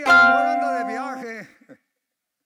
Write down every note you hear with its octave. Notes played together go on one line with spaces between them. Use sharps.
C4 C5 F5 F6